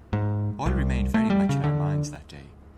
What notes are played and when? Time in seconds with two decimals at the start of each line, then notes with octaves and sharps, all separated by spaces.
0.13 G#2
0.66 C2
1.14 A3
1.30 G3
1.49 C#3
1.64 D3